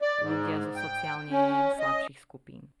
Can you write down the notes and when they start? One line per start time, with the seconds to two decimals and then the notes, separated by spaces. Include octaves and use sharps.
0.02 D5
0.21 G#2
0.76 G5
1.30 C#4
1.79 D#5